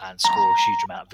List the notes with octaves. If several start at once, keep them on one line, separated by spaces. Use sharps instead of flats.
A#5